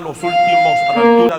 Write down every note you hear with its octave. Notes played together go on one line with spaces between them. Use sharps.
F5
A#3